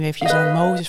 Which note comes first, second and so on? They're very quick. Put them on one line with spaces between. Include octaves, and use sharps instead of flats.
F5 D#5 B4